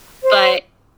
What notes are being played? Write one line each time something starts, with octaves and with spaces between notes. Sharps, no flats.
C5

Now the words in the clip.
but